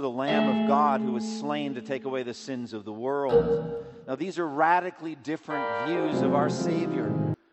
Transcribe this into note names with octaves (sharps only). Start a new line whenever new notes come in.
A3 G#4 E5
F#2 A#2 E3 D#4
A#4 D5 F5 G5 B5
D#4 E4 F#4 G#4 C5 D5
C3 F3 F#3 G#3 A3 C4
E3 G3 D#4 F4
A2 C3 D#3 G#3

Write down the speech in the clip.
the Lamb of God who was slain to take away the sins of the world. Now, these are radically different views of our Savior.